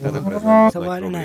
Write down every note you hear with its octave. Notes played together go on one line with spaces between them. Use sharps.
C#3
C#3
G3
G#3
A3